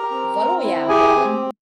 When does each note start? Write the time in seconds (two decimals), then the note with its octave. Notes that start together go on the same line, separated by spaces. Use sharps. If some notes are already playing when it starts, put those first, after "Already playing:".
Already playing: G4 A#4 A#5
0.11 C4
0.37 C4
0.63 E4
0.89 G4 G#4 G#5
1.16 C4